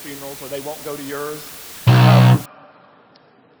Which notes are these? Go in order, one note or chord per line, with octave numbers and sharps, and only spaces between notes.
B1